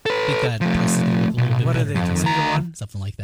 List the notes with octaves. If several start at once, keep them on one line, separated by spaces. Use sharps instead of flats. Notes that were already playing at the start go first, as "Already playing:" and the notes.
A4 B4
F3 A3
B1
F2
D2 A#5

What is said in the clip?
think that price is going to look a little bit. What are they? Twenty to one, something like that.